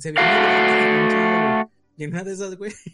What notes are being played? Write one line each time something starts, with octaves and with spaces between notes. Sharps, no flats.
A3 F#4 F5